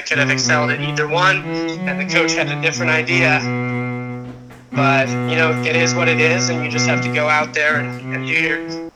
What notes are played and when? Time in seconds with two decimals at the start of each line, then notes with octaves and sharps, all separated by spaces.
0.12 C3
0.45 B2
0.78 D3
1.11 D3
1.44 E3
1.77 F#3
2.10 E3
2.44 D3
2.76 B2
3.09 C3
3.42 B2
4.73 C3
5.07 B2
5.73 B2
6.72 B2
7.70 B2
8.03 C3
8.37 E3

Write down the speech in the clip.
could have excelled at either one. And the coach had a different idea, but you know it is what it is, and you just have to go out there and, and do your